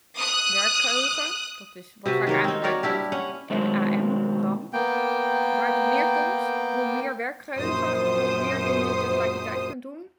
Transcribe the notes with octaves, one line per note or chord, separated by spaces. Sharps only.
D#6 F#6
C3 F#4 B4
D#3 A#3 C#5
C4 D#4
F#4 A#4 C#5 D5
G3 D4 E4 G4
C#4 F#5
B2 D#3 F#3 G#3 A3 C4
A#3 B3 G5
A#1 F#2 C5 D#6